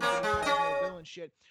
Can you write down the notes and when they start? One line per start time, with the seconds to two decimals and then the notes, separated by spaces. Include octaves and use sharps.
0.01 A#3 C4 C#4
0.23 G#3
0.42 C#4 D#5